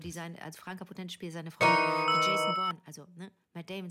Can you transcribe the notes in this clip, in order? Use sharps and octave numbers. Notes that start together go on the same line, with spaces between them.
D#3 E3 D#4 C#7
E6